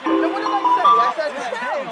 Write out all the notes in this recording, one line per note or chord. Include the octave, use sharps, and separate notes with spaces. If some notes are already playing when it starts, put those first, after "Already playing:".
E4 G4 C5 C6
C6
B5
D6